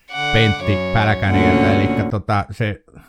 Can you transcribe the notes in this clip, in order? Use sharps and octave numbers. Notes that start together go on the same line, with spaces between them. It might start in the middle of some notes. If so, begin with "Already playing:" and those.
D3 F#5 D6
F#2 C#5
D2 A#2 D3 C#4 F#5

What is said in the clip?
Pentti Pälkäneeltä, eli tota, se,